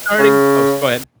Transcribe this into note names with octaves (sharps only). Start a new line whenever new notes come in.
C#3